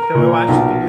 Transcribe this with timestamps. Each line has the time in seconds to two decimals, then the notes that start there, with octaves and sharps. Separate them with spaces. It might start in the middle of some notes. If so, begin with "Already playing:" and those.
Already playing: A#4
0.15 A#2
0.48 B1